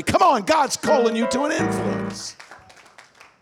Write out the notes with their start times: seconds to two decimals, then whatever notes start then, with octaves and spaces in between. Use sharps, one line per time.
0.87 G#3 A3 A#4 D#5 F6 A#6
1.22 C5 C#5 E5 B5
1.59 A1 A2 G3 A#4 F#5 A#6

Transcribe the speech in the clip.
Come on, God's calling you to an influence.